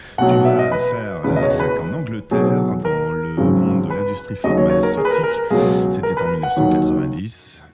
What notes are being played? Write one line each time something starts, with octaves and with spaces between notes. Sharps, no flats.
B1 B2 F#3 F#5
F#5
E5
D#5
B4
E1 E2 C#3 B4
D#5
C#5
B4
B1 B2 F#3 G#4
A#4
G#1 F#2 C#3 F#3
B4
D#2 C#3 F#3 D#5
C#5
C#5
A#4
G#4
B4
A#4
A#4
C#2 B2 F#3 G#4
A#4
B4
F#5
D#2 D#3 F#3